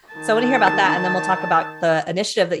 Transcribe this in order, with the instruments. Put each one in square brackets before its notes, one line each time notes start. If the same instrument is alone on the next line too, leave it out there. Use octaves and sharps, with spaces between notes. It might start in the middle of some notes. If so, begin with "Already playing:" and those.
[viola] D#3 A5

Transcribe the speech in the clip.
So I want to hear about that, and then we'll talk about the initiative that